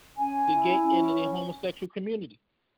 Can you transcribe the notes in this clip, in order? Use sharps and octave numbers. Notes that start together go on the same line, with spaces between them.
C#4 G#5
E4
C#4